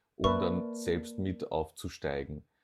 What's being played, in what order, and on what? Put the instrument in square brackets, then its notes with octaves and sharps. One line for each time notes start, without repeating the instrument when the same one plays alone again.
[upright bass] A#3 [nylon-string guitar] A#4 D5 A5 [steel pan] B4 E5 [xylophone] C#6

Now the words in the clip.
um dann selbst mit aufzusteigen.